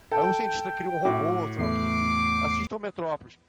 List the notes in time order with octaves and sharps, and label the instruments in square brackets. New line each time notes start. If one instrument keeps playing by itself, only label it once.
[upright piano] A4 [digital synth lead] G5
[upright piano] A2 F#4 [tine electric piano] D6
[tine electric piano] E2 A3 [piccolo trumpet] D6 [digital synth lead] C7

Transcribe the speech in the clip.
Aí um cientista cria um robô, sei lá o que, enfim. Assistam Metrópolis.